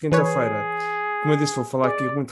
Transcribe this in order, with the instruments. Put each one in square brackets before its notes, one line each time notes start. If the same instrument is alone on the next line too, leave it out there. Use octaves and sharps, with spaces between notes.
[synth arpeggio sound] E3 B4 C#5 [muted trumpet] G#4
[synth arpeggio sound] G#4 [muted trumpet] D5